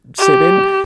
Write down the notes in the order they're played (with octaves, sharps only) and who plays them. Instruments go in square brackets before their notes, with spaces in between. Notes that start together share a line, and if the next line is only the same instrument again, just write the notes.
[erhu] G4